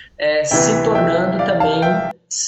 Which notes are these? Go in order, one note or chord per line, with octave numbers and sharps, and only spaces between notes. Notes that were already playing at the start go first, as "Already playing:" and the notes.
D2 C3 E3 B3 E5 G5
E5 G5
D5 F5
F5 A5
E5 G5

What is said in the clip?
é, se tornando também